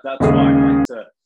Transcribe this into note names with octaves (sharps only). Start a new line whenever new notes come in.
D#2 C#3 G#3 C#4 G#4